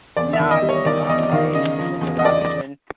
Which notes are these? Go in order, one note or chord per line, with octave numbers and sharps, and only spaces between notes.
E2 D5
E5
D#3
D#5
G3
C#5
D#3 D5
E2 D#5
D#3 F5
C#3 D#5
F3
E2
D#5
E2 D5